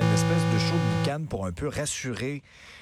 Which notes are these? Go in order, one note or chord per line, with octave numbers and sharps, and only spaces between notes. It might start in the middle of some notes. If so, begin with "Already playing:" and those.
A2 E3